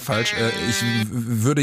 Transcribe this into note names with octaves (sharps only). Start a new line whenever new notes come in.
G#3
G3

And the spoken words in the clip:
falsch. Äh, ich würde